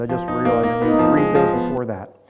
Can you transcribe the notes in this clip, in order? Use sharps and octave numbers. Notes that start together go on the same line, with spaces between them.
F3
D#4
A#3
A#3
B3 D#4
F3
G#3
F3
B3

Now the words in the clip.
I just realized I needed to read those before that.